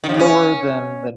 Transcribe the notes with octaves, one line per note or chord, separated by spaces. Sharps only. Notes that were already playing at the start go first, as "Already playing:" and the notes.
D#3
F3
C#3
C#4